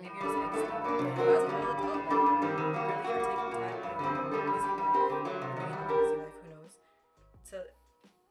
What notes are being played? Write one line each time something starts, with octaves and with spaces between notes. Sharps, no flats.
A2
G3 D4 A4
A2
F#3 A3 D#4 A4
G2
F#3 A#3 D4
C3
F#3 C4 F#4 A#4
F#2
D3 G3 A#3
G3
D4 G4
A2
G3 D4 A4
G2
D#3 G3 C4
D#3
G3 A#3 F#4
F#3
A#3 F#4
G3
A#3 F#4
A#2
F#3 A3
G2
D3 G3 C4
F#2
D3 G3 D4 A4
G3
D4 G4
G3
C4 G4 A#4
D3
F#3 A3
C3
D#3 F#3
G3
D4 G4 A#4